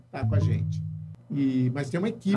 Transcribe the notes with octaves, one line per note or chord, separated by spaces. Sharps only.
A2
G2
D#3